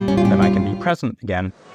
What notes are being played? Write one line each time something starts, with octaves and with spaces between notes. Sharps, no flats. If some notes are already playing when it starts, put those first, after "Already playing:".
Already playing: A#2 G3
C#4
F4
G4
F4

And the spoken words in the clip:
then I can be president again.